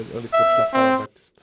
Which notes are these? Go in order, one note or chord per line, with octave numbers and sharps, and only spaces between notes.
E5
C4